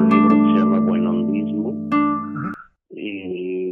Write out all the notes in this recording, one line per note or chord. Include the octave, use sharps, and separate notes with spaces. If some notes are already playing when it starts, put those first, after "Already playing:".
Already playing: G2 E3 A3
D4
D4
D4